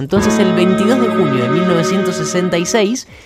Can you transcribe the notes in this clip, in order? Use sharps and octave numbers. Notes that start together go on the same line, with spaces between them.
A2 F#3 D#4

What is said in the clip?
Entonces el 22 de junio de 1966,